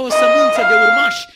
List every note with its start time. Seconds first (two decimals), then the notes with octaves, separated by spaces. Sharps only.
0.11 D#5
0.59 F5